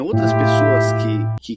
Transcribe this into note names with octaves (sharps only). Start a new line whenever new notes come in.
A2 E4 F4 G4